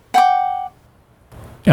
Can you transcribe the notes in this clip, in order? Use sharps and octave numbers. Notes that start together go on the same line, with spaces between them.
F#5 G5 D6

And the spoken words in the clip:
it.